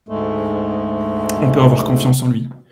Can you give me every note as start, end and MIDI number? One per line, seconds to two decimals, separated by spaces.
0.09 2.10 38
0.09 2.10 44
0.09 2.10 56
0.09 2.10 57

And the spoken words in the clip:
On peut avoir confiance en lui.